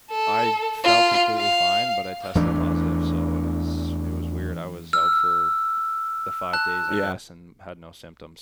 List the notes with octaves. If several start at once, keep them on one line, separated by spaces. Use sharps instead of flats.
A4
F4
F5
E2 E3 A3 D4
E6 F6
A5 F#6